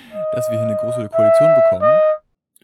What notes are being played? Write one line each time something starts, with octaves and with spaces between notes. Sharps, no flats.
D#5
E5
D#5